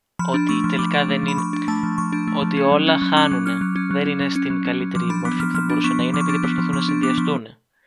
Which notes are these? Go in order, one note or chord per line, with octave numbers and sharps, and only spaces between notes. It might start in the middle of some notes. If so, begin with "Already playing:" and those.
F3 B5
D4
A3 C#6
F3
F3 D6
D4
A3
F3
B5
F3 C#6
D4
A3 A5
F3
F3 C#6
D4
A3
F3
C#4
F#3
C#4
F#3
C#4 D6
F#3
C#4 F6
F#3
C#4
F#3
C#4
F#3
C#4
F#3
C#4
F#3
F3 D6
D4 B5
B3 D6
F3 F6
F3 F6
D4
B3 C#6
F3
F3 D6
C#6
D4 D6
B3
F3
F3 C#6
D4
B3 D6
F3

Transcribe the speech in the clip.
ότι τελικά δεν είναι... ότι όλα χάνουνε. Δεν είναι στην καλύτερη μορφή που θα μπορούσε να είναι επειδή προσπαθούν να συνδυαστούν.